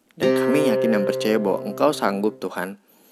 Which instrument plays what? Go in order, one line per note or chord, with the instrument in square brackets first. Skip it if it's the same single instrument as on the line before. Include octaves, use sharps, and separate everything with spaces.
[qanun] C3 G4 A#5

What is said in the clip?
dan kami yakin dan percaya bahwa Engkau sanggup Tuhan